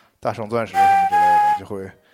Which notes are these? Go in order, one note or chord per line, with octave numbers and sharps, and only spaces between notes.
G5
G#5